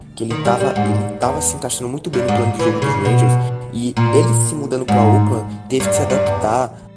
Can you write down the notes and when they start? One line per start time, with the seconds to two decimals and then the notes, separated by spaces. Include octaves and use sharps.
0.30 D#3
0.45 G3
0.60 G3
0.76 G#2
1.22 E2
2.13 G2
2.28 G#2
2.59 E3
2.82 C#3
3.05 B2
3.97 A#2
4.88 G#2
5.80 G2
5.95 E2
6.10 G2
6.26 E2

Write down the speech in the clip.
que ele tava, ele tava se encaixando muito bem no plano de jogo dos Rangers, e ele se mudando para Oakland teve que se adaptar